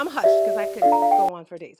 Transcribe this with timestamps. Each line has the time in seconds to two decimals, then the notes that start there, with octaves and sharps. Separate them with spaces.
0.24 G4 D5 E5
0.82 D4 F4 A4 D5 F5
0.92 A#5
1.02 F5
1.11 G5